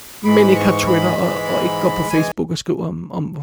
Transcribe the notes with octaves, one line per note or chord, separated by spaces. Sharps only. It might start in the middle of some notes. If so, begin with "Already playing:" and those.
G#2 E3 G#3 B5
C#6
B5
G#2 E3 G#3
E3 G#3 G#5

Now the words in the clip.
men ikke har Twitter og, og ikke går på Facebook og skriver om, om hvor